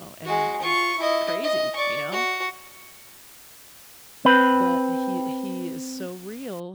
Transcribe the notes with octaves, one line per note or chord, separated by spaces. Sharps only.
G#3 F#4
F4 C#6
E4 D#5
D#5
D5 C#6
F#4
C4 B4